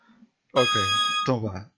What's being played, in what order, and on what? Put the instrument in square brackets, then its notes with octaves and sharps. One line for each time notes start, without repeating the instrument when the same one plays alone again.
[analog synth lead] D#6 [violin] G#6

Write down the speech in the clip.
Ok, então vá.